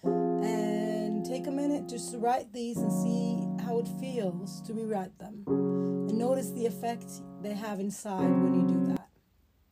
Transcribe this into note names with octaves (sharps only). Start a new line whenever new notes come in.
F3 C4 F4 G#4
D#3 F#3 A#3 C#4
C#3 F#3 C#4 G#4
C#3 F#3 C4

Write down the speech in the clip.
and take a minute just to write these and see how it feels to rewrite them. And notice the effect they have inside when you do that.